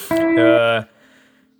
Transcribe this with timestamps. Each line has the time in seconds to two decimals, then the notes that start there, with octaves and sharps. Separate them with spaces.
0.11 E4